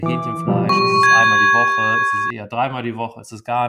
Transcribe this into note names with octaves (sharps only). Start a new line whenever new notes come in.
E3 D6
B2 F3 G3
G4 C#6
G#6